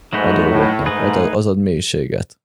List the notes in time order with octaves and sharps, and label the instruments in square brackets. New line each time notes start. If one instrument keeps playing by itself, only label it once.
[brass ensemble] G#2 [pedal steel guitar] F#3 A3 D#4 F#4 B4
[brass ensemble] A2
[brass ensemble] G#2 [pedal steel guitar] A3 D#4 G#4 B4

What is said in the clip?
a dolgoknak, ad, az ad mélységet.